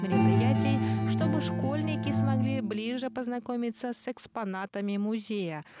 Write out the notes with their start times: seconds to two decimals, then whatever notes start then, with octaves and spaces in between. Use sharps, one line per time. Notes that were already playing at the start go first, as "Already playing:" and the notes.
Already playing: F3
0.11 A2 G4
0.33 A2
0.55 A2 G4
0.77 A2
0.97 A2
1.20 F3
1.40 A2
1.61 A2
1.84 F3
2.05 A2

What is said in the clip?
мероприятий, чтобы школьники смогли ближе познакомиться с экспонатами музея.